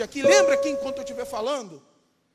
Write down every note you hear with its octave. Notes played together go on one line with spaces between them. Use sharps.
C#5